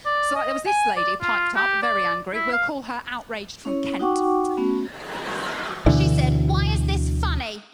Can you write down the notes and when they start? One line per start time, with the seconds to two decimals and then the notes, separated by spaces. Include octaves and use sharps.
0.05 D5
0.35 D#5
0.66 G#5
0.96 D5
1.21 F4
1.56 G4
1.82 D5
2.34 E4
2.53 F5
3.65 C#4 E4 C#5
3.99 D#4 F#4 F#5 G5 C#6 D6
4.57 A3 B3 C#4 F#4
5.86 D2 B2 D3 E3